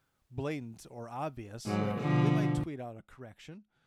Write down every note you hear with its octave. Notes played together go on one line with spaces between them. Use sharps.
G#2 F#3
B2 D3 F3